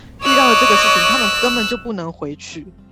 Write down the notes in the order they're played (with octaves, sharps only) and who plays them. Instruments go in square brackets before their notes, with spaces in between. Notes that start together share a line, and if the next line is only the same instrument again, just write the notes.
[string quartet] C#5 D#5 D6 [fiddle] E6 F#6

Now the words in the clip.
遇到了这个事情，他们根本就不能回去，